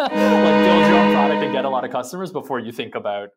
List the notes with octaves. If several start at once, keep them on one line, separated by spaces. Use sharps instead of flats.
G#3 D#4 B4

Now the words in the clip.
like build your own product and get a lot of customers before you think about